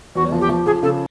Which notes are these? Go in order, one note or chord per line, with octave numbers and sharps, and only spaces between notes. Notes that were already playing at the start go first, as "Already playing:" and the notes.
E2 F#4
F3
G4
F3
F3 G#4
C#3 A4